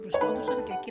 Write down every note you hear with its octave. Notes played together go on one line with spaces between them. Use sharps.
C#5
D#3 A3 D#4 B4
B4
F#5